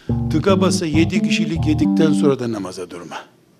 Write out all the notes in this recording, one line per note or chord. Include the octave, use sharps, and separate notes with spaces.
C#2 A#2
G#2 F#3
B1 G2
G#3 A3
D#2 A#2
G3 A#3 D4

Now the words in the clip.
Tıka basa yedi kişilik yedikten sonra da namaza durma.